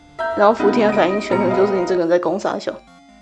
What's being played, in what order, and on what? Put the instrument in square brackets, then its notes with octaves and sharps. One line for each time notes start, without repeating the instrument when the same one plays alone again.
[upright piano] E5 A#5 G6
C#3 G3 B3 D#4 F4
D#5 D7
A#1 B2 G#3 A#5 C#7
G4 B4 D#5 F5